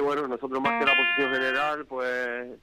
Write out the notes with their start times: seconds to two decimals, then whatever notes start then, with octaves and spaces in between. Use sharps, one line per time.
0.65 A#3
0.87 F4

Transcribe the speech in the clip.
bueno, nosotros más que la posición general, pues